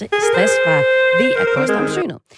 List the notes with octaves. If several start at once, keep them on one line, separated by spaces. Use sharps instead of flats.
G#4
A#4
C5
C5
A#4
A#4
C4
G#3
D#3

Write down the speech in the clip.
stress var ved at koste ham synet.